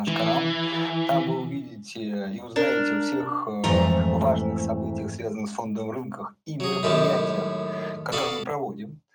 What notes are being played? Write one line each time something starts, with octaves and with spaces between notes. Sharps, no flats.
E3
D4 A#4
F2 G#2 E3 A3 A#5
F#3 G#4
F#2 A2 D#3 G#3 G4 A5
F#4 A4 D5 F5 B5 D#6